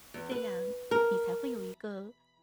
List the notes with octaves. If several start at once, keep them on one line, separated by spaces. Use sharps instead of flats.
E2
B4
A#4